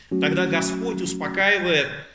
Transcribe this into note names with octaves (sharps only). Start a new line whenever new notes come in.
F#3 A3 C#4 F#4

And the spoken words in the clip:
Тогда Господь успокаивает